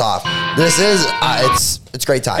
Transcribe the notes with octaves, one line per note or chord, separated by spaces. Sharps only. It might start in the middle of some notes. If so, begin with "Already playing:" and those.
E2 F3 C6 G6 F#7
A#3 B5 F#6
A#4
D#3 E7
A3 B3 C#6 D6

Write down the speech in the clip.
off. This is uh, it's it's great time.